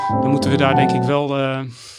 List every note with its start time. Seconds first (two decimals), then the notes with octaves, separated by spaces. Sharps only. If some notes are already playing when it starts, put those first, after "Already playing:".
Already playing: G5 B5
0.09 A2 G3 C4
0.41 G2 E3 G3
0.72 B2 F#3 A3 C4 F#5 A5